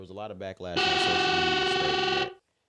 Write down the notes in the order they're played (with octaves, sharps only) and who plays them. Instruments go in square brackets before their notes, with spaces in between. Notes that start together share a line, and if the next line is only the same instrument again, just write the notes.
[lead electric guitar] F#4 G4